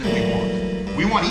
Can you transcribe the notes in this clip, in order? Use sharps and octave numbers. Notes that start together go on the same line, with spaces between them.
E3 F#3 G3 A3 A#3
G2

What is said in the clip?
that we want. We want